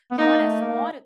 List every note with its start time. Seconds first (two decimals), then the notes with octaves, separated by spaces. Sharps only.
0.11 B3
0.18 A#3 D#4
0.40 A3
0.61 A#3